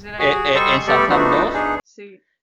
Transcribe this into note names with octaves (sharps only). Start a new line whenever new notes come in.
F#4 G#4
G3 A4 C5 D#5 C#6
G3 A3 B3 G4 A4 D5
F3 A3 B3 D4 D#4 F#4
D4 D#4 G#4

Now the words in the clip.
en Shazam 2. Sí